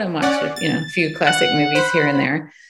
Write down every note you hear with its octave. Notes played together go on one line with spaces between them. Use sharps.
C#4 D5 F#5
A6
F#5
C5 B5